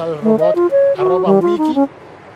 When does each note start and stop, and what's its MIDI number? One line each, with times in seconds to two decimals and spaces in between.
0.23 0.36 57
0.40 0.53 75
0.55 0.67 65
0.71 0.96 73
0.97 1.23 66
1.25 1.39 55
1.42 1.55 65
1.58 1.71 63
1.75 1.83 61